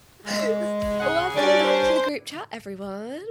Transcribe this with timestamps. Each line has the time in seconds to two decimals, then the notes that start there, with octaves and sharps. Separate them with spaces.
0.24 G#3
1.00 C#3 G#4 F#5
1.36 G3 C#4 D4 D5
1.67 C5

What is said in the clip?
Welcome back to the group chat, everyone.